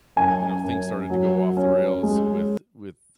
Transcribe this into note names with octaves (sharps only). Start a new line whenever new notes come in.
F#2 G#5
F#2
F#3
C#4
G#3